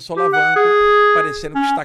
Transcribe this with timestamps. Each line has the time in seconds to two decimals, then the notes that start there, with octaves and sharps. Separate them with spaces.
0.17 G4
0.33 F#5
0.56 G#4
1.55 C#4